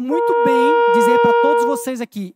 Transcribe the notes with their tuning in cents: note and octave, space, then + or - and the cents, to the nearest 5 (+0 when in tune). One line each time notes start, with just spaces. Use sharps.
A#4 +20